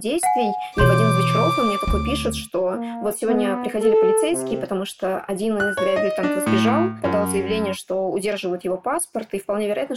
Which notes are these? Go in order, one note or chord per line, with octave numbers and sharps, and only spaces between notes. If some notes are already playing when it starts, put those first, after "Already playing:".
F#5 G#5
B2 E3 C#5 C6 D6 G6
D2 C4
A#3
B3
A4
C3
F#6
C#5
D#5
D4
A2
F#2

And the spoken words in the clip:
действий, и в один из вечеров он мне такой пишет, что вот сегодня приходили полицейские, потому что один из реабилитантов сбежал, подал заявление, что удерживают его паспорт, и вполне вероятно,